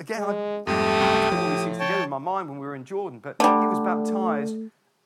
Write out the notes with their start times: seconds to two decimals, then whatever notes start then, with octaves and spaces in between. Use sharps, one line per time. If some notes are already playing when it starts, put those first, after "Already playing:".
0.17 G#3
0.67 F2 G#2 G3 A3 G4 D#6
1.01 C2 F#2 G5
1.32 A2 F3
1.80 C#5 G5 A5
3.40 D3 G3 A3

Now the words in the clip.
Again, I, I had to put all these things together in my mind when we were in Jordan, but He was baptized